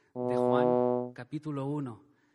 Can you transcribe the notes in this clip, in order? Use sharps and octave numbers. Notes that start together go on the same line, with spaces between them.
B2